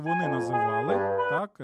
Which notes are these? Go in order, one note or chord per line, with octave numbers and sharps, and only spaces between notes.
G#5
F2
G#4
G2
B4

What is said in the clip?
вони називали, так,